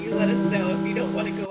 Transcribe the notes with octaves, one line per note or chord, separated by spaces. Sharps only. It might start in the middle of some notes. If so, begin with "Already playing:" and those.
Already playing: E3
G3
E3